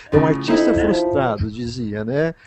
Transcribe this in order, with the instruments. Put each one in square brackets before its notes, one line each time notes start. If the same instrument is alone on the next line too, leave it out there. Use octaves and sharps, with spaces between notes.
[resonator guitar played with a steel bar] A2 C#3 F3
[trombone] F2 [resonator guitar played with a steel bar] D#4 E4
[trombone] F3